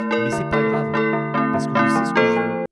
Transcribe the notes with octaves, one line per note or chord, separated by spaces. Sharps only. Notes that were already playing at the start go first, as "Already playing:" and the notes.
Already playing: A3 E4 A#4 D5
E4 A#4 D5
D3
A3 E4 A4
D3
A3 E4 A4
D3
A3 C4 E4
D3
A3 C4 E4
F3
A#3 F4 A4 C5
F3